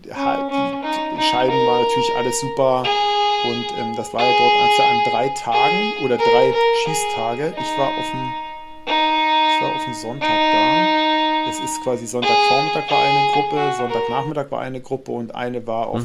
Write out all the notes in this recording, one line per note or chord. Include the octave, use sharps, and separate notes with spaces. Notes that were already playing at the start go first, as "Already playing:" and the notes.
C#4
C#4
D#4
D#4
A#4
G#4
G#4
G#4
A#4
A#4
G#4
D#4
D#4
D#4
G#4
G#4
F#4
A#4